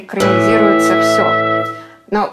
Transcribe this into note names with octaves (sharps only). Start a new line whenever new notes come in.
A2 E3 E5